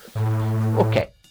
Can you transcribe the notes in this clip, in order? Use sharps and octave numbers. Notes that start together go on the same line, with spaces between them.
A2
A2
A2